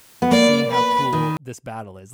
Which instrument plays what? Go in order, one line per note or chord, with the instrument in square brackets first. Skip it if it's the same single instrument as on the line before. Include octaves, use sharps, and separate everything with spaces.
[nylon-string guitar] B3
[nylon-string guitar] A#3 [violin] D5
[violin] B4
[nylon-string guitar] D#3